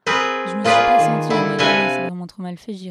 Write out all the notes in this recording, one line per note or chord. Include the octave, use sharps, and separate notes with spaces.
C4 G#4 A#4 B4
A#3 F4 G#4 B4 D5
D#3
D3 E4
C3 D4 A4 B4 F5 G#5